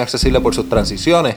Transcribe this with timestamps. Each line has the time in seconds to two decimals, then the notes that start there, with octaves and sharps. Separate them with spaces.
0.23 C4
0.75 C#4